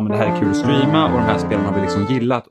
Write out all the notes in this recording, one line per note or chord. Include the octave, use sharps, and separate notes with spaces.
G#3 A3
F3 D4
D3 D4
E3
B2
D4
G#2
F4
F2 D4
D3
G#3
D4
D4
A4
D3